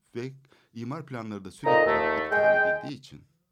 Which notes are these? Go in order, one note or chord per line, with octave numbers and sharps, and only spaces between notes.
F2 A#2 D#4 D#5 A#5
D#2 A3
G#3 G5